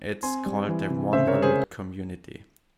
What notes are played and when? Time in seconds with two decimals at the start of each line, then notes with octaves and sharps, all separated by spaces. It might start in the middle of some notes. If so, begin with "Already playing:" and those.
0.23 C4 G#5 C6
0.46 G3
0.68 E3
0.90 C3
1.12 C#3 C5 E5
1.27 A#4 C#5
1.35 G#3
1.42 G#4 C5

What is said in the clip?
It's called the 100 Community.